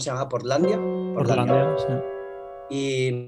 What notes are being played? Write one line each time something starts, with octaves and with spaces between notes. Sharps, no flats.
F#3 C5
G4 B4 C#5 E5 F5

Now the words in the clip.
se llama? Portlandia. Portlandia, sí y